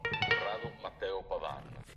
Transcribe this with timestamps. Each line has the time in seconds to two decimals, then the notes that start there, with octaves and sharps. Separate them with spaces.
0.05 A#4
0.14 A5
0.22 F#5
0.31 A#4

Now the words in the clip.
Corrado Matteo Pavan.